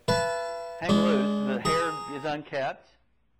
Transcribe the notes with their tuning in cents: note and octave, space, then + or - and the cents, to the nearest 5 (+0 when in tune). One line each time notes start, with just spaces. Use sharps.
B4 +0 E5 +40 A5 -25
G#3 +0 D4 -25
G#4 +0 A#5 -20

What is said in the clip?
to hang loose. Hang loose, the hair is unkept.